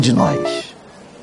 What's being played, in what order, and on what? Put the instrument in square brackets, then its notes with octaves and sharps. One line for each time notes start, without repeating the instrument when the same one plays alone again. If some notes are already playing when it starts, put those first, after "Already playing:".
Already playing: [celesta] D4
[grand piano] D5
[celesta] F4 G#4
[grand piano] E5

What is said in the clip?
de nós.